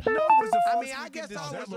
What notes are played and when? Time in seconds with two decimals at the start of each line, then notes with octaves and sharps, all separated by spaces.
0.06 A4
0.18 D#5
0.30 A5
0.41 A4
0.53 F5